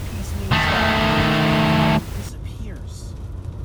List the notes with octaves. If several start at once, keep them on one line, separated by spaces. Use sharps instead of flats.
D#3 A3